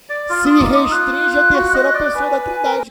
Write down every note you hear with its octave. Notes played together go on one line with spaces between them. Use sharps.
D5
F4 F6
F4 D#6
D#4 D6
D#6
F4 F#6
F#4
D#5
D5
B4 G#5
A#4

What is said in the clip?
se restringe à terceira pessoa da Trindade,